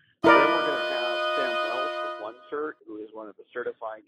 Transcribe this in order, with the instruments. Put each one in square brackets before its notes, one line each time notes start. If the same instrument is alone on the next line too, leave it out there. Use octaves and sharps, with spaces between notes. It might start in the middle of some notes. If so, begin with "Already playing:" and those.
[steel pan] E4 A#4 D5 [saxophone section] F4 B4 D#5